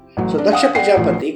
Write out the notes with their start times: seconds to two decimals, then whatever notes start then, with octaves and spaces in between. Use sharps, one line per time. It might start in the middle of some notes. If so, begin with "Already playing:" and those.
0.17 A1 F#3
0.38 D4
0.51 F5 F#5 D#6
0.75 D5 F#5 G5 C7
0.97 A1 F3